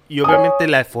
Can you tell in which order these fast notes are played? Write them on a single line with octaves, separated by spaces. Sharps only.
D#6 G#5 C#5